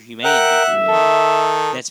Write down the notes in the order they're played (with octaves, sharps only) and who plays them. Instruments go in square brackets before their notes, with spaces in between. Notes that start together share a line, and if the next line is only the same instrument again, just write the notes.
[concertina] A#4 G5 [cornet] E5 [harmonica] F#5
[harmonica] D#3 [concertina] A4